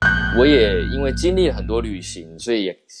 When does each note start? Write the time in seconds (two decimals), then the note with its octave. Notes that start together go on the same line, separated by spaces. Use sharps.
0.02 A#1 G#2 F#6 G6